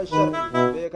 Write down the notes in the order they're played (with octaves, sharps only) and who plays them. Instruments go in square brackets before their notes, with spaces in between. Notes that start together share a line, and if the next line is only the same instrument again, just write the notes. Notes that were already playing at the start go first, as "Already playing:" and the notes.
[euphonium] D#3 [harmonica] B4
[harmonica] E4
[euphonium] B2 [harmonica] E4